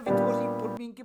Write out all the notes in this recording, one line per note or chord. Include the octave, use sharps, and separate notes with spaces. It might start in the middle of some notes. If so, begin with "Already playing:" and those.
A#2 G3 B3 D4 G4